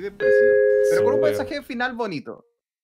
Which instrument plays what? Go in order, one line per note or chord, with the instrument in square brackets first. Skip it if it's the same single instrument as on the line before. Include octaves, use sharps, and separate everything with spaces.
[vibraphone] G#4 C5